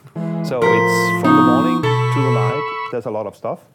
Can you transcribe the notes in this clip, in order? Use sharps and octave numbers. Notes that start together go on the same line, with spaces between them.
E3 G#3
A2 F3 A#4 C5 C6 B6
B3 D#4 C#6
B2 A4 B5 C#6 E6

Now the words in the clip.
so okay. it's from the morning to the night. There's a lot of stuff.